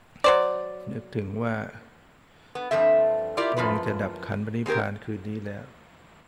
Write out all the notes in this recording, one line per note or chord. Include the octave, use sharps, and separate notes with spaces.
F#3 C5 D5
B3
G2 F3 A3 C4 E5
E4 F4 G4 A#4 D5
F#2 F3 F4 B4
G#3 C4 G4 A#4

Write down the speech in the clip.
นึกถึงว่าพระองค์จะดับขันปณิพานคืนนี้แล้ว